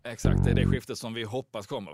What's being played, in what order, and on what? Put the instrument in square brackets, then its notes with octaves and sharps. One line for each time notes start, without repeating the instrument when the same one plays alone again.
[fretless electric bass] F#1